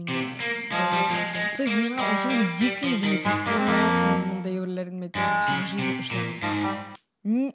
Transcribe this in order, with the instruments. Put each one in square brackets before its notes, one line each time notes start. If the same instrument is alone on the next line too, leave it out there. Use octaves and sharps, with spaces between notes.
[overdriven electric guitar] C3
A#3
[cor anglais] F3 [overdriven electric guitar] G#3
[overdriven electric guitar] G3
A#3
G#3
G#3
A#3
[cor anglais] G3 [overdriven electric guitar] G#3
[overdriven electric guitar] A#3
G3
F3
D#3
[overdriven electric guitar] G#2 [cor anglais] G#3
[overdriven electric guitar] G2 [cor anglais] A#3
[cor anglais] C4
[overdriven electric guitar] F2 [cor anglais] A#3
[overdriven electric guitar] G2 [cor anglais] G#3
[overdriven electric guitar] C#3
C3
A#2
[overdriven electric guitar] G#2 [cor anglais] F3
[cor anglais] G3